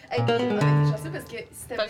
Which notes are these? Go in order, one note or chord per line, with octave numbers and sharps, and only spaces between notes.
A#2
A#3
B3
G#3
D3